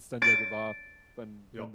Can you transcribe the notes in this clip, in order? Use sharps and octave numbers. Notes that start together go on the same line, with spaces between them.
A6 D7